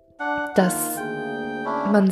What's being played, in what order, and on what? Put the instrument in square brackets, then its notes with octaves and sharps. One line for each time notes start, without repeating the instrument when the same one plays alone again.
[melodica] D4 F#5
[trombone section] D#3 A#3 [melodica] F4
[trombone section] D2 A#3 G#4 [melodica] G5
[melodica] C#4 D4 E4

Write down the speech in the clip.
dass man